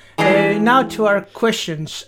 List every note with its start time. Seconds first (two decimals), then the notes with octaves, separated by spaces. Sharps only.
0.18 E3 G#3 D4 F4 G#4 D#5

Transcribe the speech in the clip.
Uh, now to our questions.